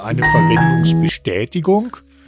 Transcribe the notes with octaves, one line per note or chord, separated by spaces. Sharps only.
D#3
A#5 A#6
E2
E2 G#5 G#6
E2